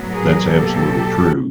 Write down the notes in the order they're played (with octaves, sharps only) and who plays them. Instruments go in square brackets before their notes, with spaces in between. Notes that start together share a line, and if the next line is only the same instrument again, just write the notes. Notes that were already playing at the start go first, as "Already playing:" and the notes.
Already playing: [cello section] A2 F#3 B3
G#4 A#4
B2 F#3 A#3 G4 A4